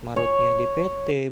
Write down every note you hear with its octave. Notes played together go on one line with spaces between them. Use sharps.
C#5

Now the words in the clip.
marutnya DPT